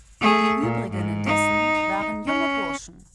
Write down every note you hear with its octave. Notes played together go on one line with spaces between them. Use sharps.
A3 G#4
A#2
G#2
D#4
C#4